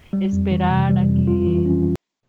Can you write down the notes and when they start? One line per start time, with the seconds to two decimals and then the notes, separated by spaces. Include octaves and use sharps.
0.13 G3
0.33 F2
0.52 E3
0.70 C3
0.90 G3
1.09 F2
1.28 F4
1.47 E3
1.66 C#4